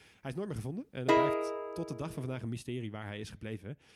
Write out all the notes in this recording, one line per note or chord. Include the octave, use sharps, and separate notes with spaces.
E4 G#4 A#4 D#5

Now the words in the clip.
Hij is nooit meer gevonden. En het blijft tot de dag van vandaag een mysterie waar hij is gebleven.